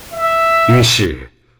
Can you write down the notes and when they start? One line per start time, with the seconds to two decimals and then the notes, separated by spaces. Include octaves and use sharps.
0.12 E5